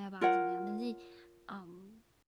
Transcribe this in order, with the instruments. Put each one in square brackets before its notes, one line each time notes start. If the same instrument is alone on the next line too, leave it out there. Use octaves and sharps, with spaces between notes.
[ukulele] F4 A#4 C#5 F#5